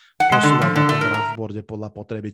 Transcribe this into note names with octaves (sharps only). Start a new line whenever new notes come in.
F#5
G#3
D3
F3
D3
A3
A#4
A#5